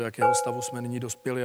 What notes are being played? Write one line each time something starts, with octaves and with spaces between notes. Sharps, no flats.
B4 C5 G#5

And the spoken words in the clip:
jakého stavu jsme nyní dospěli